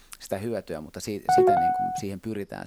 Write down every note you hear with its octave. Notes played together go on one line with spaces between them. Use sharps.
F#5
F#4
F5
F#5